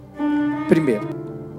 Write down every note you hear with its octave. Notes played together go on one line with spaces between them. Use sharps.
D4
D#4